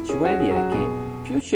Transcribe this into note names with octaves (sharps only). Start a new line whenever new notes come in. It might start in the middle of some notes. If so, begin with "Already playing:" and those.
Already playing: E4
C#4 G#4
F#4
C#4
G#4
F#3
F#4
B2 G#4